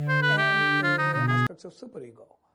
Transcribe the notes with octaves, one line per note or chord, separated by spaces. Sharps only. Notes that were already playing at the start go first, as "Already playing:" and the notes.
Already playing: D3
C5
B4
G4
D3
F4
D#4
B2 D#4
G#4